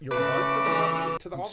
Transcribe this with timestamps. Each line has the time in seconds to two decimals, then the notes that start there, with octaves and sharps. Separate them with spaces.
0.11 C#3 A3 B4 D6
0.64 E3